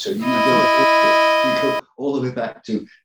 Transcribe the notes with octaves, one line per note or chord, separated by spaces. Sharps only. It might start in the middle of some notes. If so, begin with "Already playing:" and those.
E4 D#5